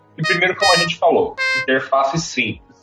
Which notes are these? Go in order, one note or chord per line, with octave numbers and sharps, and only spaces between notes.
D#5
D#5
C5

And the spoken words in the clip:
E primeiro, como a gente falou, interface simples.